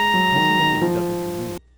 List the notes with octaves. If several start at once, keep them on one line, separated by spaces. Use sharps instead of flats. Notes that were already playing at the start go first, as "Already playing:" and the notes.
Already playing: G#3 A#5
F#3
D#3
D#3
F3